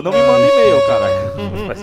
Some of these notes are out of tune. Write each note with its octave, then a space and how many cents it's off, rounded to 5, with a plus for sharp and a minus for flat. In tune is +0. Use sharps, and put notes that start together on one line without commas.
C#5 +5